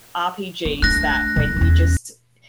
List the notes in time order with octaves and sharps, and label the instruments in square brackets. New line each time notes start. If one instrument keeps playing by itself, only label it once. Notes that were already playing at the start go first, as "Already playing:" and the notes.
[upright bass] B3
[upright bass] A3 D4 [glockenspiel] F#6 A#6
[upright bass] D#3 E3
E2 C#4